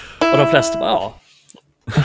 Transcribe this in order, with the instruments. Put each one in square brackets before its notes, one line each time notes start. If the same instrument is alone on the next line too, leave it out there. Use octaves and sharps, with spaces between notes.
[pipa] E4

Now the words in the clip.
Och de flesta bara, ja.